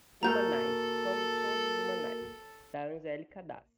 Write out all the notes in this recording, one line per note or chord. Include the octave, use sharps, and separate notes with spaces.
A#3 F#4 A4 A#4 A#5 G6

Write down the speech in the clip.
Humanai. Somos todos Humanai, da Angélica Das.